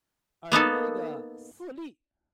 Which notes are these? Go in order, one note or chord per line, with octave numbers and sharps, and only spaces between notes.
A#3 B3 D#4 A4